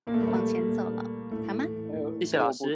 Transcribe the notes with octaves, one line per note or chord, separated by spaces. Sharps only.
A#2 A#3
A3
G3
A3
A#2
A2 A3
E3
A2
E3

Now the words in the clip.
往前走了。好吗？呃谢谢老师。